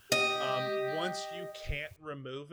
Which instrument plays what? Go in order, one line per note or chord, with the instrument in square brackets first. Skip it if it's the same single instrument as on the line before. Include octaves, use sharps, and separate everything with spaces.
[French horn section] G4 [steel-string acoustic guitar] D#5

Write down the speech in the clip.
Um Mhm. once you can't remove